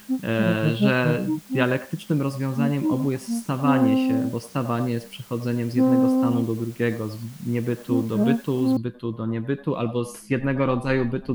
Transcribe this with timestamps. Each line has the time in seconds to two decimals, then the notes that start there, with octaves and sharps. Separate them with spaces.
0.09 C4
0.38 G#3
0.45 F3
0.62 D#3
0.79 G#3
1.03 D#3
1.27 D#4
1.50 C4
2.56 A#3
2.82 D#4
2.93 C4
3.27 A#3
3.63 C4
5.76 C4
7.88 C4
8.14 G#3
8.24 A#3
8.60 C4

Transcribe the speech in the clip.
E, że dialektycznym rozwiązaniem obu jest stawanie się, bo stawanie jest przechodzeniem z jednego stanu do drugiego, z niebytu do bytu, z bytu do niebytu, albo z jednego rodzaju bytu